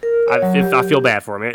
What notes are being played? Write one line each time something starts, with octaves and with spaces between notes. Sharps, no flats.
A#4
C#5
F#3
G4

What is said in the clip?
I, I feel bad for him.